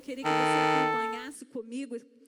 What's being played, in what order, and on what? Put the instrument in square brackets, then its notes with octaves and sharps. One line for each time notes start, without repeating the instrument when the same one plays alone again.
[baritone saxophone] D#3 [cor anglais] A4